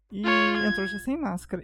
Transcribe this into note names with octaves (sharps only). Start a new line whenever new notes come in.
F4 C#5
G#6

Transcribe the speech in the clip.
E entrou já sem máscara.